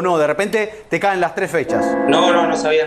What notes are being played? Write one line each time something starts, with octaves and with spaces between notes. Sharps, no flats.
E3 F3 A3 A#3 C#4 E4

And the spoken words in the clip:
no? De repente te caen las tres fechas. No, no, no sabía